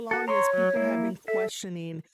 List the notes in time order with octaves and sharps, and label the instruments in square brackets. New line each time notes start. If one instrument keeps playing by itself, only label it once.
[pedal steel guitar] F#4 A4
[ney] C#5 [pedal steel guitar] A#5 C6 C#6
[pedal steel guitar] F#3
A#3 E4
[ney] A4 [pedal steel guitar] E5